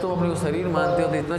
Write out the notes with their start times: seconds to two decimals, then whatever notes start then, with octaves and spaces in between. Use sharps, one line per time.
0.11 G2 F3
0.76 C5 F5